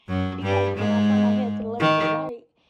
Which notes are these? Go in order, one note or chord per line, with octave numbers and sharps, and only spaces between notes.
F#2 F#3
G2 G3
G#2 G#3
D#3